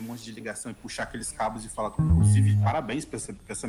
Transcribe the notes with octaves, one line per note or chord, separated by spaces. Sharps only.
D#3
E2
G#2